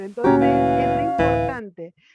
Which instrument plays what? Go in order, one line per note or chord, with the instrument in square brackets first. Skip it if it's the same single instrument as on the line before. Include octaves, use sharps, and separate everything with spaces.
[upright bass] D2 A#2 [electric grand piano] C#4 F#4 [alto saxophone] G4 [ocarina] A#5
[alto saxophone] E3 [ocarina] F5
[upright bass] D1 [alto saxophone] E3